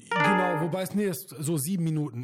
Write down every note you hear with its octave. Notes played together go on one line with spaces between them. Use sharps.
D4 G#4 A#4 D5